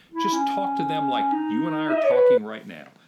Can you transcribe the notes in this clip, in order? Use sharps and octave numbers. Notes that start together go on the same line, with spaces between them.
E4
C#4
D#4
E5
D#5
C#5
B4